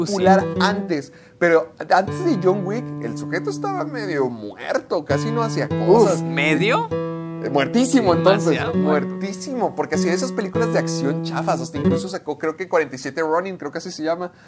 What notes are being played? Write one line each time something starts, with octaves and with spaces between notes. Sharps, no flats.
E3
F#3
E3
F#3
G3
D3
D3
E3
E3
D3
E3
D3
E3
F#3
F#3
E3
D3
F#3
E3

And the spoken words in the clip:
popular antes, pero antes de John Wick el sujeto estaba medio muerto, casi no hacía cosas. Uf, ¿medio? Eh, Muertísimo, Sí, entonces. muerto. Muertísimo. Porque hacía esas películas de acción chafas. Hasta incluso sacó, creo que 47 Ronin, creo que así se llama.